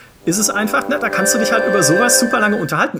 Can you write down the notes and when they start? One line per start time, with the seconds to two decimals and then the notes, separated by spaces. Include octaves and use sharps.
0.22 G2
1.11 C5 D5 G6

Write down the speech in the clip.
ist es einfach, ne, da kannst du dich halt über sowas super lange unterhalten.